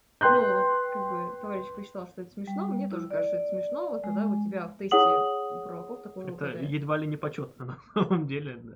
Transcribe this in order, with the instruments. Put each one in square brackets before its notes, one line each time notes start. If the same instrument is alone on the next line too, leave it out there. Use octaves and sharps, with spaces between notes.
[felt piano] B4 G5 C6 F#6 G6
[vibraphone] G3
E4
D5
G#3
[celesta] E4 G#4 C#5 F#5 D#6 F#7